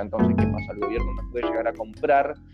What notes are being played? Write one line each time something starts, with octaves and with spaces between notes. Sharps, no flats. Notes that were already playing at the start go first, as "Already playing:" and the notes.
F#2 A#2 F#3 A3 B3
A1 G2 D3 A3 G#5 D#7
C#7
F4 F#4 C#6
G1 C6
E4 F4 G#4 B4 D5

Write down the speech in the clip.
Entonces, ¿qué pasa? El gobierno me puede llegar a comprar